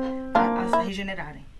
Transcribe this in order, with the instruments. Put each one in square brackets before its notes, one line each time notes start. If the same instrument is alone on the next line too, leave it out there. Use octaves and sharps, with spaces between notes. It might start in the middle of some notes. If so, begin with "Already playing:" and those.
Already playing: [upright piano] C4
[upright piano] A#3 [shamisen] D4 F4
[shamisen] E4